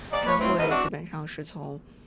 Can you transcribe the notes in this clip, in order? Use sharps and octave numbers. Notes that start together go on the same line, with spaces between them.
G#2 D#4 D5
B4 C#5
D#3 E3 C4 E4 F4
E2 G#2 E3 B4 D#5
C4 D4 F#4